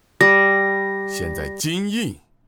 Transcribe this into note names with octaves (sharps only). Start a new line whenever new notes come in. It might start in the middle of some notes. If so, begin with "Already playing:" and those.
G3 A#6